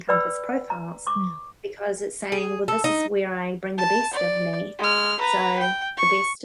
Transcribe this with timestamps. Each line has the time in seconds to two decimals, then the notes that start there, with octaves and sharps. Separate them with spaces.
0.09 B4 D5 G5 B5 E6
0.70 A#5
1.07 C#6 D6
2.32 G#4
2.68 A4
2.84 D#4
3.78 A5
4.13 D5
4.79 G#3 F6
5.20 B4 A#5
5.60 G5
5.97 C#6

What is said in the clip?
compass profiles mm. because it's saying, well, this is where I bring the best of me. So the best